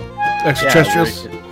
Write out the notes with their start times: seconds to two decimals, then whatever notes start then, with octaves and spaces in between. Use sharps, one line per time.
0.18 G#5
0.57 E5
0.86 G#5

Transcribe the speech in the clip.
Yeah, is, there, Extraterrestrials.